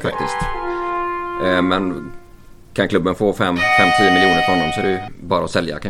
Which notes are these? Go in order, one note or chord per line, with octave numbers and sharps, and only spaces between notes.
G4 A4 B4 G#5 A#5 C6
F4
D#5 F#5